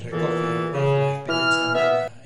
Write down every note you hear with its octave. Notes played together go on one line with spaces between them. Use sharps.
E2 A#2 E3 A4
C#3
E3 F6
B3 E5